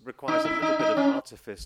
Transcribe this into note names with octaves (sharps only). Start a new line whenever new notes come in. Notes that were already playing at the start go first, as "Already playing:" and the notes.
D#4
E4
D#4
D#4
C#4